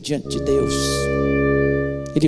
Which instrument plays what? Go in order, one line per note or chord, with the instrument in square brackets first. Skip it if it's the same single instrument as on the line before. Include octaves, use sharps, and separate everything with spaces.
[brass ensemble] C#2 D5